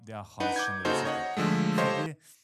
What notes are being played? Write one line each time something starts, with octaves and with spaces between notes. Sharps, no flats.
D4 D#4 B4 F#5
D6 G6 G#6
C#3 A#3 D#4 F#4 A4 C5
C#5 D#5 F#5
D3 F3 G#3 A3
G4 A4 C5 C#5 D#5 F5